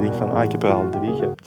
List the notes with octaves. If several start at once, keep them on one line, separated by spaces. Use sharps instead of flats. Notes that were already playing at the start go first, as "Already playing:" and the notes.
Already playing: E2 B2 G3 A#3 F#4
A1 A2 E3 G#3
F4
F#4
G4
D#2 C#3 F#3 A#3 G#4
F#4